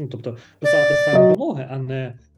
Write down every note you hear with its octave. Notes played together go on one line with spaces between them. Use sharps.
D5
F#3 D#5